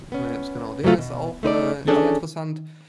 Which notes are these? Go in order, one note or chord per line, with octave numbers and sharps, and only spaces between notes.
B3 C#4
C#3 F#3 G3 A3 F4
B2
A3 D#4 B4 D5
C#4 D4 G#4 A4